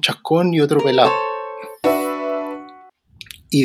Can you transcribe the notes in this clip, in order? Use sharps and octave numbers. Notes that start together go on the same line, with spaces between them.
A#4
A4 C5 C#5
D4 F#4 B4 E5